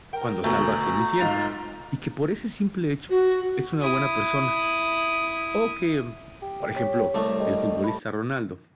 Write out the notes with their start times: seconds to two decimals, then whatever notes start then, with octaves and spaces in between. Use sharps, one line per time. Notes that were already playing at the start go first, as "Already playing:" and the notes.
0.13 A#4 G5
0.44 D2 B2 A3 A#5
1.20 B1 G#2 F4 F7
3.10 F#4
3.81 E4 D#6
6.42 G4
6.76 C#5 B6
7.15 C2 A3
7.40 G3 A4 D#5
7.84 A5 B5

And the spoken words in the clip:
cuando salva a Cenicienta y que por ese simple hecho es una buena persona. O que, por ejemplo, el futbolista Ronaldo